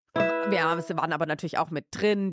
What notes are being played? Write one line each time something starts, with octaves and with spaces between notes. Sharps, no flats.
E4 B4 E5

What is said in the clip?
ja, sie waren aber natürlich auch mit drin.